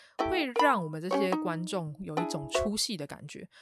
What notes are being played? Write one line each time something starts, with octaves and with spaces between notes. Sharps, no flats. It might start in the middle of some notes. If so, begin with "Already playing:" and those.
A3 E4 G4
A#4 B5
C#4 G4 C#5
D#4
D4 E4 G#4
F#4 C5 E5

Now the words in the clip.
会让我们这些观众有一种出戏的感觉。